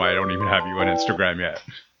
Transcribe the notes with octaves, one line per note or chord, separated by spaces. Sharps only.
G4 B4 D5 D6
D6
C6
A5
E4 B4 D5 G5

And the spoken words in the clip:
I don't even have you on Instagram yet.